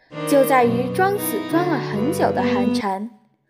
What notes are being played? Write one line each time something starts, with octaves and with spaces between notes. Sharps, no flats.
D#3 D4 C5
F#2 B2 B3
D#4 E4
D3 F#4
G2 B4
A#3 B3